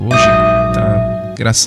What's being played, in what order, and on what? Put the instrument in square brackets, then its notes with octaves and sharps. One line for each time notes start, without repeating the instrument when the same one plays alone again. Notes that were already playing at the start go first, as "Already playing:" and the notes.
[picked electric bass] A#1 G#2 [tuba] F#3 [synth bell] E5 [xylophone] D#6 G6 D#7